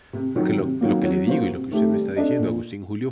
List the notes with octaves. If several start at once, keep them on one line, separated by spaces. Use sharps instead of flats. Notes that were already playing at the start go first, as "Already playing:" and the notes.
C3
D#3 F#3
C3
D#3 F#3 A#3
F#3
A#3 F#4 C5
C3
D#3 A3 C4 G4
G3
D4 A4 D#5
A#2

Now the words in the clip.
porque lo, lo que le digo y lo que usted me está diciendo, Agustín Julio